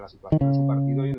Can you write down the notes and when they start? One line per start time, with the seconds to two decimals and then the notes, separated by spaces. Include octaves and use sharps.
0.32 D#3
0.41 C#3